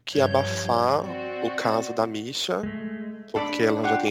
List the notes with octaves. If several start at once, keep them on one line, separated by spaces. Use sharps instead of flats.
G2 F3 C#5 G6
C4 F#4 D5
G#3 A3
D4 A4 D5 B5
F4 G4 F#5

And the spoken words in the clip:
que abafar o caso da Misha porque ela já tinha